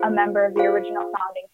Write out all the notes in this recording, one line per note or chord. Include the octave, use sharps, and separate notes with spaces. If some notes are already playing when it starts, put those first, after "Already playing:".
Already playing: F4 G#4 C5 F5
F4 G#4 C5 F5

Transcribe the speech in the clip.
a member of the original founding